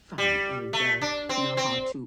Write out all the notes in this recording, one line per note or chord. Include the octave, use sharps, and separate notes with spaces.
G3
A3
D4
C4
C4